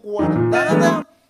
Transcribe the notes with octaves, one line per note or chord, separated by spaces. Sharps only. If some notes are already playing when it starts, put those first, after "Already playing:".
D3 E3 F#3 D#4
A#2
D#5 E5 F#5 F6 A6 D#7
E3 F#3 G#3 A3 B3 D4
C6